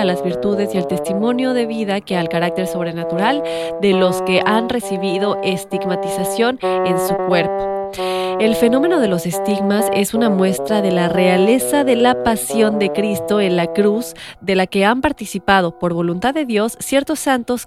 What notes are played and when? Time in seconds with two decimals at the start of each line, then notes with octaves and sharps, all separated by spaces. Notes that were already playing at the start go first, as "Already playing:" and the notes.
Already playing: C#3
0.30 B2
0.52 A2
0.75 C#3
0.90 D3
1.06 E3
1.20 D3
2.10 E3
3.02 E3
3.92 F#3
4.82 G3
5.71 G3
6.63 F#3
7.08 G3
7.18 F#3
7.30 G3
7.98 F#3
8.42 E3
9.33 G3
9.79 G3
10.15 C#3
10.24 D3
10.35 C#3
10.46 B2
10.58 C#3
10.69 E3
11.14 G3
11.59 B2
12.50 C#3
12.72 D3
12.95 E3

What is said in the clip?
a las virtudes y al testimonio de vida que al carácter sobrenatural de los que han recibido estigmatización en su cuerpo. El fenómeno de los estigmas es una muestra de la realeza de la pasión de Cristo en la cruz, de la que han participado por voluntad de Dios ciertos santos